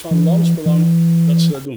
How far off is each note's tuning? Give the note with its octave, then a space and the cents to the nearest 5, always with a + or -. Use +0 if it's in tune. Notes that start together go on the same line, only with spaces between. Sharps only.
E3 +40
E3 +25